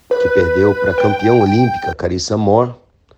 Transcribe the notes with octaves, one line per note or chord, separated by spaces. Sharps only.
B4
G5
G5
G5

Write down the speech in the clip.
que perdeu para campeã olímpica Carissa Moore,